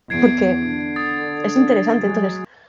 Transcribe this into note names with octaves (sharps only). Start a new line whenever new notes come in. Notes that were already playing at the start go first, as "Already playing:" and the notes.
E2 G#6 C7 D7
D3
D#6 A6
F#3 G#3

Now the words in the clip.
porque es interesante. Entonces,